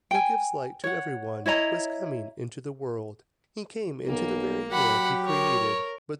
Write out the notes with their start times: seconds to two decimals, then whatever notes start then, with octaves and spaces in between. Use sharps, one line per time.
0.11 G5 G#5
0.84 C#5 F#5
1.46 E4 C#5 D#5 A#5
4.07 B1 A#3
4.71 F#3 G4 F#5 B5
5.27 A#4 C#5